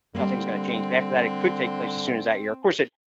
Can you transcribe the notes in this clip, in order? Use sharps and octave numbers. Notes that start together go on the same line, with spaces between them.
D3 G3 A#3 C4